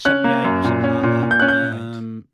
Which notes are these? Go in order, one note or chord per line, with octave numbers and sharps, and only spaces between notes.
C#4 F#6
A#3
F#2
A#2
C#4
A#2
A#2
G6
C#4 F#6
G6